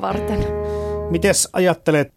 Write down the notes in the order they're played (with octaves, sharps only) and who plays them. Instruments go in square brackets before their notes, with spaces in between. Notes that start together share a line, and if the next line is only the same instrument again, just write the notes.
[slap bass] D#2 A#2 F#3 [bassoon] G#3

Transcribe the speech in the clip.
varten. Miten ajattelet